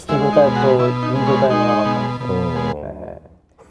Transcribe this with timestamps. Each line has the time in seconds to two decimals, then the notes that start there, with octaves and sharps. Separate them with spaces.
0.09 G#3 E4
0.33 D#4
0.44 B2
0.56 F#4
0.79 B2 E4
1.03 D#4
1.15 G#3
1.27 C#4
1.50 G#3 D#4
1.85 B2
2.20 B2
2.56 G#3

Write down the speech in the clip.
聞き応えと言い応えもなかったんですけど。